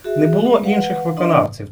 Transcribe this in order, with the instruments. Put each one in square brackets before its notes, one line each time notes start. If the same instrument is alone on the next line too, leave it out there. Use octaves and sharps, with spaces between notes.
[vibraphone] F#4 G#4 E5
G#3
B4 F5 F#5
D4 D#5 C6